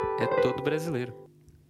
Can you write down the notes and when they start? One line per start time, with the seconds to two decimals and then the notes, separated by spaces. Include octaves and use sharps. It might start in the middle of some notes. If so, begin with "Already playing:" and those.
Already playing: G4 A4 B4
0.21 C5
0.31 C5
0.37 B4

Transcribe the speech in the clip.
é todo brasileiro.